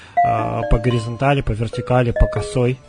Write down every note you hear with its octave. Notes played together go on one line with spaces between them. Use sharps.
F5
D#4
D5
C6
B4
D#5
G#4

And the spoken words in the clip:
а, по горизонтали, по вертикали, по косой.